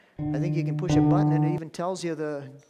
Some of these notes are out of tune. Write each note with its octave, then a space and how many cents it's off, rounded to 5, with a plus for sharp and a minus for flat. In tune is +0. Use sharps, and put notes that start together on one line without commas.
D3 +40
D3 +35